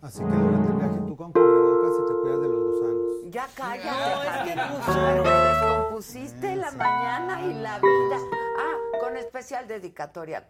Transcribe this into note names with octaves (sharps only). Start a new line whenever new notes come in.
F#2 B2 D#3 F#3 G#3 A3
F4 A4 A#4
D#2 F#3 C#5
F3 E5
A4
F#5 B5
G4 B4 B5 A#6
A#4
E5